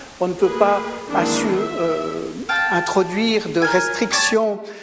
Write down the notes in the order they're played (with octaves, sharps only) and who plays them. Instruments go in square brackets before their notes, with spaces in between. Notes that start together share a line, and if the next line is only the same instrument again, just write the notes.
[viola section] A3 A#3 G#4 A#4 B4
D#3 E3 G#3 A#3 C4 D4
E5
[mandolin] F5 G5 A5
A#4 G#5
G4 C#5 D5 A5